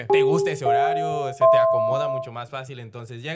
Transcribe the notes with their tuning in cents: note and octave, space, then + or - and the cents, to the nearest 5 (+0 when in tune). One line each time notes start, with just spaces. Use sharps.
G4 +20 G#5 +0
G#4 +0 F5 +0
E5 +0 C6 +0